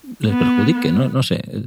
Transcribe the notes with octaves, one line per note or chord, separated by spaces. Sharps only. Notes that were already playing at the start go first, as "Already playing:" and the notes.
B3